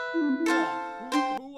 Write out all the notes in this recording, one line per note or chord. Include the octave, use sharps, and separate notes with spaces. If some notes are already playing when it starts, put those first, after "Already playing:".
Already playing: B4 E5
E4
D4
C4
E4
A4 C5 F5 A5
D4 C5 G5 C6